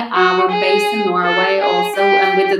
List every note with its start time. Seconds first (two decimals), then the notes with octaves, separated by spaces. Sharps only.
0.14 F#4
0.51 G#4
1.24 A4
1.60 G#4
1.96 G4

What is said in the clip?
uh, we're based in norway also and with the,